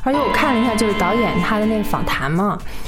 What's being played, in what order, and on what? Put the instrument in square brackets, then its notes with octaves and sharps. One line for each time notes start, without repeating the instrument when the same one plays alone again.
[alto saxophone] A3 [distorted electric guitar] D4 B4 [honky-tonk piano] B5 [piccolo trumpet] C6